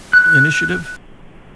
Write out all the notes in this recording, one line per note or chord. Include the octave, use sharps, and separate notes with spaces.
F#6